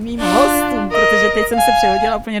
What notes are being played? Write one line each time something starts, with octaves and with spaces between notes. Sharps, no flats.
D4 F4
A#4 D#5
F5 G#5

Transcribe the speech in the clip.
mým hostům, protože teď jsem se přehodila úplně